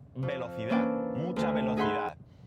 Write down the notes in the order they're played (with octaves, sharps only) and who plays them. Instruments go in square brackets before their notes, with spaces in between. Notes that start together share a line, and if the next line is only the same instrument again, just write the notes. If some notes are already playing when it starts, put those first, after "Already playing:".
[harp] F2
E3 A#3 C#4 D4 D5
D2 A3
D#4 G#4 E5 F#5 B5 C6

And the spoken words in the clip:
velocidad, mucha velocidad.